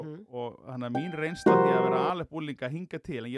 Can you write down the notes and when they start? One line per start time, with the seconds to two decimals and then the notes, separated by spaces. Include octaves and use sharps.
0.95 G5
1.46 F3 G3 F#4 A#4 C5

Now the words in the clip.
og, og þannig að mín reynsla því að vera alveg úlinga hinga til, en ég